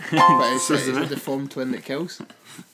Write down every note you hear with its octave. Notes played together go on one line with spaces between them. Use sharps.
C4 F4 A5 C6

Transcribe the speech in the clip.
but it's, it's a deformed twin that kills.